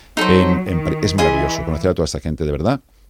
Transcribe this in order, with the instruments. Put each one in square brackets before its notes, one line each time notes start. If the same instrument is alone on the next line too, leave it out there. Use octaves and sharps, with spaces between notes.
[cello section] F#3 [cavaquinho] D#4 A4 C5
[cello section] D#3
[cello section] E3 [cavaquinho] G#4 D#5 G#5 C6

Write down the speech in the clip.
en Es maravilloso conocer a toda esta gente, de verdad.